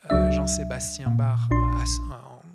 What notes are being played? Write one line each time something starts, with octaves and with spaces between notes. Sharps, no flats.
C#2 F#3 D4 E5
A#2
A#1 D4 C6